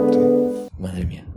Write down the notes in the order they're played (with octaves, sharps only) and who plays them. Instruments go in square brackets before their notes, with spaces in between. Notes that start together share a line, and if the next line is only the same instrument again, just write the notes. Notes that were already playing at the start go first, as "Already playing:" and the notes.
Already playing: [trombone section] D3 G#3 B3